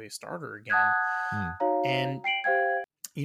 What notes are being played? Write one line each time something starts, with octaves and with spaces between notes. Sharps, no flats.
F#5 A5 D#6 F#6 G#6
D#4 F#4 C#5 F5 A#5
G5 C7 D7 F#7
G4 C5 F5 G5 G#6